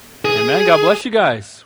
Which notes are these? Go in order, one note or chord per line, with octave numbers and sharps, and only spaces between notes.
G#4